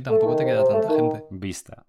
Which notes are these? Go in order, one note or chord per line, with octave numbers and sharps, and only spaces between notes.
A3
D#3
C3
C3
A3
D#3